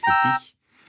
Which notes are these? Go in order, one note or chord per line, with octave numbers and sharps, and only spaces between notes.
G5 A#5 E6